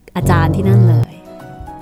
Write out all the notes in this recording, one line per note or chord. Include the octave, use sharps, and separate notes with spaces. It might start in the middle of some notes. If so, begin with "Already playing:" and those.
F#1
A#2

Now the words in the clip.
อาจารย์ที่นั่นเลย